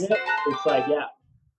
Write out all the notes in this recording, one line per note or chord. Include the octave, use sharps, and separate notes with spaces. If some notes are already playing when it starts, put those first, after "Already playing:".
F#4 C5
A5 A#5 F#6
C6
G5 D6
G4 A4 G5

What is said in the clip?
mute it it's like yeah